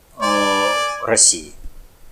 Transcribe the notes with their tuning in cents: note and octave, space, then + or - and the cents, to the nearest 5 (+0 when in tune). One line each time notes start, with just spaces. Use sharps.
D5 +0 G#5 +0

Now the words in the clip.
э, России.